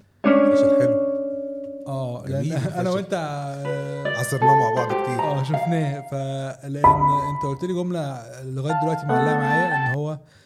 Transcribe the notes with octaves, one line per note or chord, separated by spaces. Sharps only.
C#4 D4 C#5
B4
D5
A4
C5
G4
A#5
F5
B5
F5 A5
A3 B3 A4 F#5
A5
G5 A5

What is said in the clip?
فشل حلو. آه لأن أنا. وأنت آه، عصرناه مع بعض كتير. آه شفناه. فلان انت قلت لي جملة لغاية دلوقتي معلقة معايا إن هو